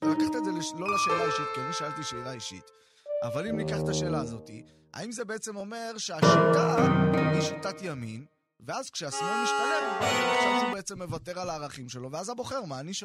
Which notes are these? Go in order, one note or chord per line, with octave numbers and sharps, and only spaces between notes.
D#4
D6 D#7
A4 C5
D5
D#2
E3 A#4 C5 D5
F#2 C3 D#3
D#3 D#4
C#4 G#4
C#5 G#5 A#5
A3 G4 F5
A3 B3 C4 A#4 F#5 C#6
A#5
A5